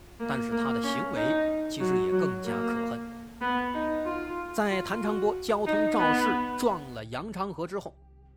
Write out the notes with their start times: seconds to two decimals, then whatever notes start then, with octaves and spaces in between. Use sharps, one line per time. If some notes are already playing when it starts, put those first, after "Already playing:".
0.20 A#3
0.52 A#3
0.83 C#4
1.16 D#4
1.80 F#3
2.12 F#3
2.45 A#3
3.41 B3
3.74 D#4
4.05 F4
4.71 F4
5.02 F#4
5.66 D#4
5.99 B3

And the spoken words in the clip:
但是他的行为其实也更加可恨。在谭长波交通肇事撞了杨长河之后。